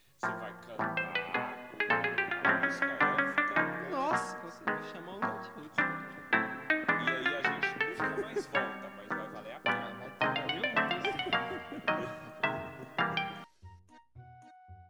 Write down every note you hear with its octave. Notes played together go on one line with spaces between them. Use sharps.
A2 F3 A#3
A2 E3 G3 B3
C5
B4
B2 G#3 B3 G#4
G#4
A#2 F3 G#3 C4 A4
G#4
G4
F4
A2 F3 G#3 C4 C#4
C#4
C#4
D3 G3 B3 D4
C#4
D4
C#3 F3 A#3 D#4
B2 F#3 A#3
D#3 G#3 B3
A2 F#3 A#3
E3 G3 C4 D4
A2 F#3 A3 C4 E4
D#4
E3 G#3 B3 D4
E4
F4
C#3 F3 A3 F#4
G4
A4
D#3 G#3 C4
B2 G3 C4 C#5
D#3 G3 B3
A#2 G3 B3 D5
C3 D#3 G#3 C4 D#5
F5
F#5
D5
D3 F#3 A3 C4 E5
F5
G5
F#5
B2 F#3 A#3 F5
D#3 F#3 A#3 D#5
C3 D#3 G#3 E5
E3 G3 A#3 F5
G5